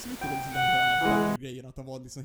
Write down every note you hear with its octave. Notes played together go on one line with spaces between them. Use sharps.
G5
F#5
E3 G#3